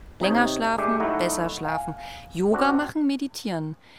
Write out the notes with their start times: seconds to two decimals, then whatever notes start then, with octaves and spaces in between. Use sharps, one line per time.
0.21 C3 D#4 C#5
0.78 G#3 A3 D4 G4
1.00 F#3 A3 D#4 E4 F#4
1.65 F5 G#5
2.52 C4 D4 F#4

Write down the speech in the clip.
Länger schlafen, besser schlafen. Yoga machen, meditieren.